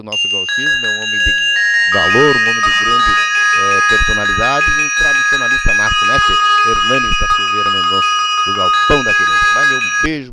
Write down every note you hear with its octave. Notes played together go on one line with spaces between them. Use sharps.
F7
F7
G#6
G#6
G#6
F7
F7
F7
A#6
A#6
D#6
D#7
A#6
D#7
D#6
D#6
G#6
D#7
D#7
D#7
D#7
G#6
G#6
G#6
D#7
D#7
D#7
G#6
D#7
G#6
D#7
D#7
D#6
D#7
D#6
D#6
D#7
D#6
D#7
D#7
D#6
D#7
D#6
D#6
D#7
D#6
D#6
D#6
G#6
D#7
D#7
G#6
D#7
G#6
D#7